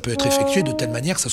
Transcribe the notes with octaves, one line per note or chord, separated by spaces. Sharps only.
C#4
D#4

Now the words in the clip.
peut être effectué, de telle manière que ce ne